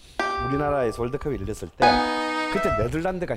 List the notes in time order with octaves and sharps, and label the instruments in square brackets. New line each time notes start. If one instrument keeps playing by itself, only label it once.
[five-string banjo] G4
[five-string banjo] B3 G#5 [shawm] D#4
[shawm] E5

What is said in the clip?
우리나라에서 월드컵이 열렸을 때 그때 네덜란드가